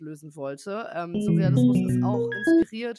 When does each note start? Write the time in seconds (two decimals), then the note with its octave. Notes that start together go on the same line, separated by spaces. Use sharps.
1.14 G#3
1.28 E3
1.44 C3
1.57 B3
1.75 F#3
1.89 B2
2.14 A#4
2.32 G#6
2.47 E4